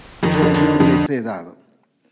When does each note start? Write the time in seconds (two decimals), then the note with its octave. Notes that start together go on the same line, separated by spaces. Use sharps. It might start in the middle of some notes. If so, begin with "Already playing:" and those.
0.23 F2 D#3
0.33 D3
0.42 F2 C#3
0.54 D3
0.61 D#3
0.80 F2